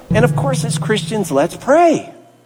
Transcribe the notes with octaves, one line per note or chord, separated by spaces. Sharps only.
A#2 D3 E3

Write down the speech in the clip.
and of course, as Christians, let's pray.